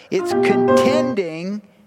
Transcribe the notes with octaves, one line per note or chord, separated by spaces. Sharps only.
F4
B2 G4
B2 G4
B2 C5
B2 C5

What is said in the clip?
It's contending